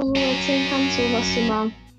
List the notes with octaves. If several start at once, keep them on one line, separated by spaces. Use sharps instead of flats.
F#3 C#4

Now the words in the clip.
so erzählen kannst, so was dir mal